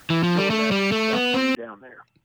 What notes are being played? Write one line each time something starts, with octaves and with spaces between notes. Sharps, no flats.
E3
F3
G3
A3
G3
A3
B3
C4